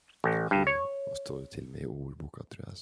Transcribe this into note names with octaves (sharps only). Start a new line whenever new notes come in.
A1
G2
C#5